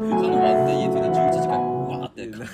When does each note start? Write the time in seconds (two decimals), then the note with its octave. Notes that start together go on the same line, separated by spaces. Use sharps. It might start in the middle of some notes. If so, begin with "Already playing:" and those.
Already playing: A3
0.12 F#3 G#5
0.28 F#5
0.34 A3
0.43 E5
0.58 C#3
0.81 F#3
0.95 E5
1.04 E3 F#5
1.16 E5
1.27 E3 F#5
1.38 F#5
1.50 B3 G#5
1.73 C#3